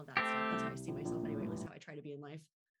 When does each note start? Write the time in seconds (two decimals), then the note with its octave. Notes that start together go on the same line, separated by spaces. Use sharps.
0.17 A3 C4 G4
0.52 C2 C3
0.88 A#1 A#2
1.05 A#1 A#2
1.23 A2
1.41 G2